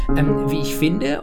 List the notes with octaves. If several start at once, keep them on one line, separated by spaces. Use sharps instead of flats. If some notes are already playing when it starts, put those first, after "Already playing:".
Already playing: C6
C#3
G#3